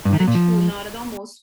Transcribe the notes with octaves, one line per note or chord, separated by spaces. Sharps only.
G2
D#3
F#3
A#2
F3